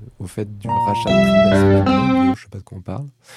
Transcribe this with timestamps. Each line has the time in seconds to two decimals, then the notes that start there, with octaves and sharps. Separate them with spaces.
0.65 A#2 A#5
1.07 C2 F2 G3 E5
1.51 G2
1.86 C4